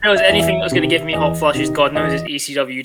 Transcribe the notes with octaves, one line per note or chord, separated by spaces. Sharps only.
E5
E2
E5
C3 D#3
E2 D#5
C3 D#3
E2 D#5